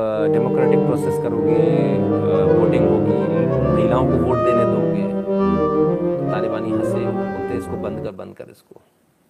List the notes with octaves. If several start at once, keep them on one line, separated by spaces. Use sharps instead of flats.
D#3
G3
A4
D#3
G3 A4
D3
G2
G2 A#4
G2
D#3
E3 A4
C#3
G3
G#2
D#3
D5
D#3
F2 C#5
F3 B4
D3 A4
G3 A4
G#2 A4
G3 A#4
E3 C5
C3 C5
D2 C#5
F3 D5
C#3
E2
A#2 D5
A#2
D#5
A#2
G3
E3
G3
G3
G3
G3
E2 D5
D#3
D#3
F3
F3
C#3
F#3 D#5
A2
D5
A2
A#2 C#5
C5
G3
G#4
G3 G4
G3 G4
F#2
F#2
F2
F#3
D3